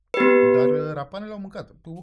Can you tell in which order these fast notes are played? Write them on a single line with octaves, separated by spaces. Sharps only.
B4 G4 B3